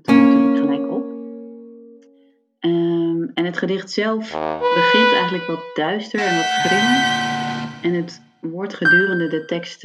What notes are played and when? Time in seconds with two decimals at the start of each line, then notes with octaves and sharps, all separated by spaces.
0.09 A#3 C#4
4.32 D#2
4.62 B4
6.18 A3 F#5 A5 G6 B6
6.60 D2 A#2
8.85 G6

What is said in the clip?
toen natuurlijk gelijk op. Ehm, en het gedicht zelf begint eigenlijk wat duister en wat grimmig. En het wordt gedurende de tekst